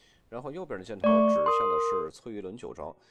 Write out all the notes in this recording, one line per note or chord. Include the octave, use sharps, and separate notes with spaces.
A3 D5 C#6
A#4 C6 D#6